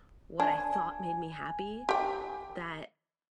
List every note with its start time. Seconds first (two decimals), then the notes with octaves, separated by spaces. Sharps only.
0.40 D4 G#5
1.89 G4 G5